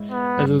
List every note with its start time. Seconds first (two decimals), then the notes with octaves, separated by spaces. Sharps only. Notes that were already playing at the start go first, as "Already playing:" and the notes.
Already playing: G#2 G#3 E4 C#5
0.11 B3